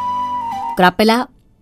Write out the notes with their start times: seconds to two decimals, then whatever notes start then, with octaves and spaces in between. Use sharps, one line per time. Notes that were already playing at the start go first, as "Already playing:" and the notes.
Already playing: B5
0.41 A#5
0.52 G5
0.62 A#5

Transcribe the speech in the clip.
กลับไปแล้ว